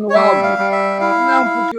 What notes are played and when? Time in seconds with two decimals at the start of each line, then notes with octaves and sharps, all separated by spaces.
0.10 C#5
0.15 G3 E5
0.43 F5
0.58 G3
0.72 E5
1.01 E4 F5
1.44 E4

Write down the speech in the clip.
no alvo. Não porque